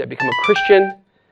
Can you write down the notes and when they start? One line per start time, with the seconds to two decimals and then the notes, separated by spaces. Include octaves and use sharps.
0.20 A5
0.32 B5
0.44 D6
0.56 G5